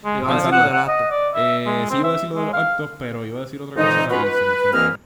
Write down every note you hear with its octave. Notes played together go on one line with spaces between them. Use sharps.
G#3
F3
F#5
F#5
D#5
D5
E5
G#3
C4
E5
G#3
F5
F2 A#2 E3 G#3 D#4
B3 C#4 F4 F#4 B4
B4
C2 E3 A#3 C4 D#5 F6